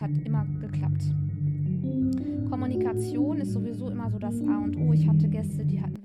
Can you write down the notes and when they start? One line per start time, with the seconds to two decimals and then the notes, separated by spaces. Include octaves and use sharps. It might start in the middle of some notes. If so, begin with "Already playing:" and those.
0.01 D3
0.19 D3
0.37 G2
0.55 G2
0.73 D3
0.93 D3
1.10 G2
1.29 D3
1.47 D3
1.66 F#3
1.84 C4
2.02 G2
2.20 D4
2.38 A2
2.57 A3
2.75 F#4
2.94 A2
3.12 D4
3.31 G3
3.49 A2
3.67 G3
3.86 A2
4.04 A2
4.22 A#3
4.41 D4
4.59 F#2
4.77 D#3
4.95 G3
5.14 G3
5.32 F#2
5.50 D3
5.69 F#3